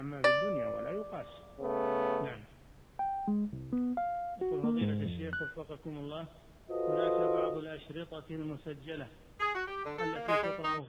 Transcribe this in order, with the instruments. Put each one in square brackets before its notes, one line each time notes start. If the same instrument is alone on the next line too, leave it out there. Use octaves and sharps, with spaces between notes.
[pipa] D5
[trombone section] C#3 A3 B3
[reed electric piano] G5
G#3
C2
B3
F5
F#4
A#3
G#2
F2
F#6
[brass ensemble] F4 F#4 A4 B4 C5 D#5
[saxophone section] G#4
F#4
G4
D3
A4
A#3
G#3
G3
D#4